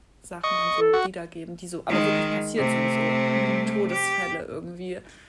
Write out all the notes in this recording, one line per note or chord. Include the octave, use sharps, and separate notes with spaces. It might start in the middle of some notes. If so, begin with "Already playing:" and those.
D#5 C#6
A4
F#4
D#3 G#3
C3 A3
G4